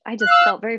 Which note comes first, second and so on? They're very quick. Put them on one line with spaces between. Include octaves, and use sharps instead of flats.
F#6 F5 E6